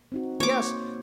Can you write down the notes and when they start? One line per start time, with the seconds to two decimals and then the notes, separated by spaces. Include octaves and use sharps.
0.12 C4 D#4 F#4
0.40 A#3 C5 C#5 D6